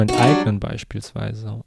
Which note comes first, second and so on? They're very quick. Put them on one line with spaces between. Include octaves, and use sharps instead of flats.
F#4 D#4 F#3 D4 G3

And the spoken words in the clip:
enteignen beispielsweise.